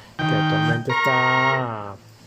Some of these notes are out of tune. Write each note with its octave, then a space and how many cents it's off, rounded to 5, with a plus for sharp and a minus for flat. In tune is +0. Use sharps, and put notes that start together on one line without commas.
D#3 +0 G5 +0
A#4 +0 A#5 +20 C#6 -35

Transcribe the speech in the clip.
que actualmente está,